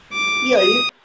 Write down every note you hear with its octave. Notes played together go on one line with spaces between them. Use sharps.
D6
D#6